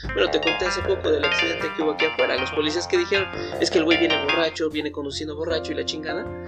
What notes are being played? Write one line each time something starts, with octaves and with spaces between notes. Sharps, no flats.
C4
D2
A#5
G#2 F5 G#5
G3
A#1
A#1
F3 F5
D#5
A#1 D5 F5
G3
F2
A#2 D5 F5
A#2 D5 F5
D#3 D#5 G5
D#3
F2
G3
F3 F5 G#5
G1
C2
C2
C2 D5 F5
C3 G5 A#5
D#3 F5 G#5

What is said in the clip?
Bueno, te conté hace poco del accidente que hubo aquí afuera. Los Ajá. policías que dijeron es que el güey viene borracho, viene conduciendo borracho y la chingada,